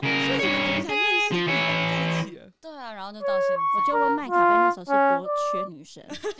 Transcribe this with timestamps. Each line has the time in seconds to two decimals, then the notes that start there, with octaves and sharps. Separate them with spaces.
0.03 C#3 A#4
0.39 G2 C#5
0.89 G#4
1.32 F3
1.47 E3 C#5
3.22 C#5
3.57 C#6
3.93 A#4
4.29 F4
4.89 C#4
5.26 D5